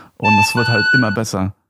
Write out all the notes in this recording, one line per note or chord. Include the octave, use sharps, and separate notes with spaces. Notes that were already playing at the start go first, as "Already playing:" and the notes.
A5
F#6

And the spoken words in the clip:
Und es wird halt immer besser.